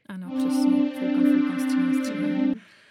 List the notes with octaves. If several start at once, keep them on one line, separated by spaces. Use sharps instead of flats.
C4 D4